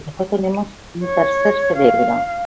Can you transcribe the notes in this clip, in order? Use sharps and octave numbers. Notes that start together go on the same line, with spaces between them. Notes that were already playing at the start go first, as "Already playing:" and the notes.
C#5
F5